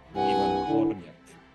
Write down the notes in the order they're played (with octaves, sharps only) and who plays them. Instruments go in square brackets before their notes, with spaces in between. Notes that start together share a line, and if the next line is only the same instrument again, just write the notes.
[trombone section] C2 G2 [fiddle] F#5 G#5
[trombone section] D3 [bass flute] E4